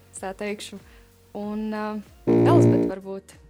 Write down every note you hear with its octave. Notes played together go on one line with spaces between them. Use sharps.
A#1 A#2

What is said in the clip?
tā teikšu. Un, uh, Elizabete, varbūt